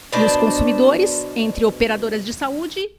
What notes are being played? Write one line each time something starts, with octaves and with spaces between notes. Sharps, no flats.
B2 D4 C5 D5